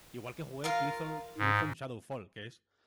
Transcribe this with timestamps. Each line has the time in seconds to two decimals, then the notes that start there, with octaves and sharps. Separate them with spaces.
0.64 F4 A#4 F5
1.38 G#2